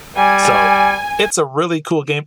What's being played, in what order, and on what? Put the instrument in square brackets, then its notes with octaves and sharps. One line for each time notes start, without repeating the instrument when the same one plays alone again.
[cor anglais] G3 [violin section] G#5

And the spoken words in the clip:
So it's a really cool game.